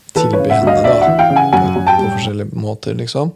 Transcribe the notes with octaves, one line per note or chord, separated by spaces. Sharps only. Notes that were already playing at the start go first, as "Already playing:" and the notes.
E3 A4 B4
B4 C#5
C#3
E5 F#5
D2
D#5 F5
D2 D5 E5
E5 F#5
E3
F5 G5
C#3
F#5 G#5
F#2 F#5 G#5
F#2
G5 A5
G3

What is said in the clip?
tilby henne, da. På, et, på forskjellige måter, liksom.